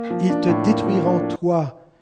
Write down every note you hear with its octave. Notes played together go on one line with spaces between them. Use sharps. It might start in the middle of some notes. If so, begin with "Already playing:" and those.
Already playing: A#3
F3
D4
A2
A#3
F3
D4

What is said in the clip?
Ils te détruiront, toi